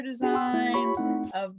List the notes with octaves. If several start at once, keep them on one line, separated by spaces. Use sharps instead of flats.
D4 F#4 G#4
G5 C6 E6
A3 E4
F4 G4 C#5 B5 C#6
A3 C4 D#4 E4 F#5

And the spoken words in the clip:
design, of